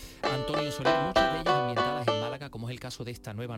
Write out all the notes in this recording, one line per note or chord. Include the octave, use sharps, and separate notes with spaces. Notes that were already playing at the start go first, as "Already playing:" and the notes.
D4 A4 D5
D4 A4 D5
C4 E4 G4 B4
C4 E4 G4 B4
B3 F#4 B4 D5
B3 F#4 B4 D5
D4 A4 D5